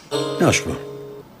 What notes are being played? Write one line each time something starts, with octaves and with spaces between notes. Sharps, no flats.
C#3 D4 D#4 G#4 A#4 C5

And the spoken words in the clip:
Να σου πω.